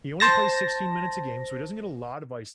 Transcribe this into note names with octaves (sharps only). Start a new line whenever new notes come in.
C5 A5 A#6